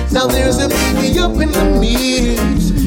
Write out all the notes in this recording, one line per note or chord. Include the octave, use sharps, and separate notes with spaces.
B2
G#2
A2
G3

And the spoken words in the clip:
Now there's a baby up in the mix.